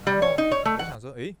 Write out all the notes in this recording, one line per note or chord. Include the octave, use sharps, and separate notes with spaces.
G3
C#5
D#4
C#5
A3
F#5